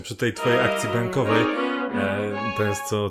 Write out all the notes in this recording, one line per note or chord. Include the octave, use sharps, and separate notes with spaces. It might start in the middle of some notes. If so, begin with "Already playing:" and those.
G3 E4 A#4 D#5 F5
F#3
C4 D#4 G#4 A#4 C#5 D5
B3 C#4 F4
G#3 B3 C#4
C#5 G#5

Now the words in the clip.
przy tej twojej akcji bękowej, e, to jest co,